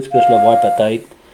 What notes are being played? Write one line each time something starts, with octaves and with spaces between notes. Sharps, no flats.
F5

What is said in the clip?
tu puisses le voir peut-être.